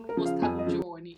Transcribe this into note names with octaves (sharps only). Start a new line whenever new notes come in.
A#4
C#3 F3
F5
F2 G#5
D#5
C#3 F3